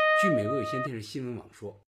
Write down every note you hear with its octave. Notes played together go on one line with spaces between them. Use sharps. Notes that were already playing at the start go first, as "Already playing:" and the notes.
Already playing: D#5
D#5